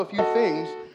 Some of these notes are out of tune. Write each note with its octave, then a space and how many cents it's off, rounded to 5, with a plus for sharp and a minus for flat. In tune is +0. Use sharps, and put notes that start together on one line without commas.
F#4 -5 A4 +10 D#5 +10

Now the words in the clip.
a few things